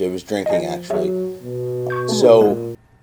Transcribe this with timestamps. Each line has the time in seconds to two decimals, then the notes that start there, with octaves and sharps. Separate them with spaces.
0.46 F3 D#5 G#5
0.90 F#3 G#4 C#5 E5
1.43 B2
1.90 C#6 G6
2.41 A#2 G#3